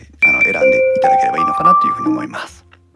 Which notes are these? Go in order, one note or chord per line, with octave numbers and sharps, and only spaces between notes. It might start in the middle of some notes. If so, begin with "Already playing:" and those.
D7
D7
C5
G5
D6
D6
D#4